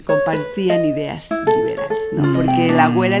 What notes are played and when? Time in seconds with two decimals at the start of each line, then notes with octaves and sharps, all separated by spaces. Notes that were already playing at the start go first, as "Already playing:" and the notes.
0.09 C#5
0.33 B4
0.70 D#5
1.31 E4
1.47 A4
1.77 C#5
1.90 A4
2.24 F4
2.35 D#5
2.48 G5
2.69 D4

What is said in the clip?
compartían ideas liberales, ¿no? Porque la abuela